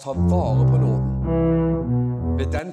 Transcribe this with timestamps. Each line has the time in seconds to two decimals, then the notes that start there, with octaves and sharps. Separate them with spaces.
0.16 F2
0.47 C2
1.24 E3
1.82 B2
2.24 E2